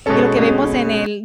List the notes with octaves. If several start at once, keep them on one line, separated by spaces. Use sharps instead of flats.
B2 G#3 C#4 A4
B2 G#3 C#4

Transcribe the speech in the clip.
Y lo que vemos en el